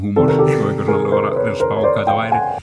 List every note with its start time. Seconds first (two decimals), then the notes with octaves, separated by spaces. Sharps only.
0.16 C3 D#3 G3 C4 A4
0.28 A#4
0.39 G4 A4
0.88 G#4 A#4
1.12 A#4 C5
1.31 C5
1.36 B4 C#5
1.60 A#4 C5
1.76 C#5
1.83 C5 D5
2.07 F5 G5
2.32 F#5 G#5